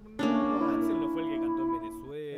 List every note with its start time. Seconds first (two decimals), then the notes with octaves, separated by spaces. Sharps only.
0.19 A#3 C#4 D4
0.60 E4